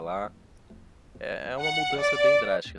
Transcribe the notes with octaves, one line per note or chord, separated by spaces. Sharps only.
F#5
D5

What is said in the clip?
lá. É, é uma mudança bem drástica,